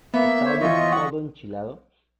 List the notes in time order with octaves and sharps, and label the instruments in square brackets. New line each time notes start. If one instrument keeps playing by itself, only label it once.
[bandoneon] A#3 [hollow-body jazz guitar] B3 [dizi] E5
[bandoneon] C5 C#5
[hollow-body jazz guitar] E2 E3 [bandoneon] F4 D#5 [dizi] C#6
[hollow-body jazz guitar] F#5